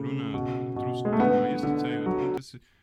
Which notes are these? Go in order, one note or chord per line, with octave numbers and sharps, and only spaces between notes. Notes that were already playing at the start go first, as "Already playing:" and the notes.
Already playing: C#3 A3
B2
B2
G#3
A3
D3 B3
D3
F#3